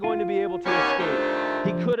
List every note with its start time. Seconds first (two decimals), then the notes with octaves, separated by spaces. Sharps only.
0.04 F4
0.66 D#2 B3 C#4 C#5 D6
1.00 F2 D#3 A3 D4 G4 C5
1.65 F3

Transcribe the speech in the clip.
going to be able to escape. He could